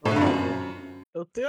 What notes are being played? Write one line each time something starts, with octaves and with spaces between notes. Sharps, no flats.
A2
D3
G2
F2
F#2